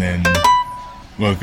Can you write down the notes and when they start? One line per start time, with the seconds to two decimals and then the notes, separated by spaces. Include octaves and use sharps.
0.25 C5
0.35 D5
0.44 B5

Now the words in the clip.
then woke